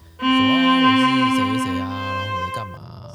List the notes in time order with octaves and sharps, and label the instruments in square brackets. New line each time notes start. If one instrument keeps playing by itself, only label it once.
[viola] C4
C5